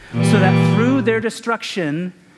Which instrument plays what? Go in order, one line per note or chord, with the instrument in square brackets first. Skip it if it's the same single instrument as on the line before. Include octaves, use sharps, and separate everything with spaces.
[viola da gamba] A#2 G3 [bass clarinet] E3